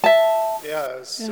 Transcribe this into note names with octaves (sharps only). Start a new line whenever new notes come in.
E5 A5